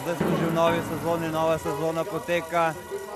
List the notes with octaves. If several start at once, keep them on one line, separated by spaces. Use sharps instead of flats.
F2 D#3 E3 F#3 G3 A3
A#1 G#2 C#4 A#5 F#6 D7
G#4 B5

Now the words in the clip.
Zdaj smo že v novi sezoni, nova sezona poteka.